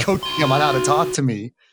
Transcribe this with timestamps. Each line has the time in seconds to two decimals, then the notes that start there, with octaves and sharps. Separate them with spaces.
0.23 F#4 C6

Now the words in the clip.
coaching him on how to talk to me,